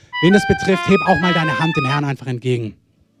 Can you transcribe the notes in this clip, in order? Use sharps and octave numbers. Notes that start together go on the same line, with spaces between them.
B5
G5
G5
F4
D#6
G#5
E4
C5
A5
D#6
D#5